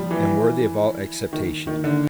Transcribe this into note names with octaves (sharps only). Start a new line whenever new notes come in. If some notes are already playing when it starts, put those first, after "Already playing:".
Already playing: F3 G3
E3
D#3
D#3
D3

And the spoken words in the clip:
and worthy of all acceptation